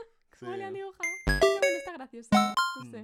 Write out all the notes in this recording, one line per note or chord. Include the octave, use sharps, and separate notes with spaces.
C7
G1 G#6
G4 E5
C#5 C#7
G#3 F#5 E6
C6 F6